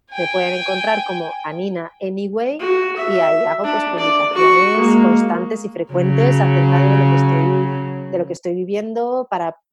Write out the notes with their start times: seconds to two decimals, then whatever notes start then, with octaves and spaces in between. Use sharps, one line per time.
0.12 G5 G#5
2.59 F#4
2.96 E5
3.64 D4
3.99 D5
4.33 F#4 C#6
4.77 G#3 A#3
5.92 C#3 F#3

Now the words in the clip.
me pueden encontrar como Anina Anyway y ahí hago pues publicaciones constantes y frecuentes acerca de lo que estoy, de lo que estoy viviendo, para